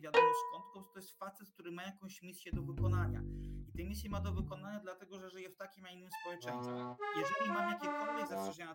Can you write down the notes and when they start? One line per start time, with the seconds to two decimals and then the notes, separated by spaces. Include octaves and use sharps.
0.14 A#4 B4
2.53 C#3
2.77 G1
3.75 D2
4.11 F2
4.38 D3
6.13 A5
6.40 B2
7.00 G#4
7.22 C#5
7.50 F4
7.80 D4
8.26 G2